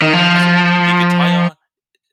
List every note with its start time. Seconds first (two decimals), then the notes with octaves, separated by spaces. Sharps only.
0.02 D#3
0.13 F3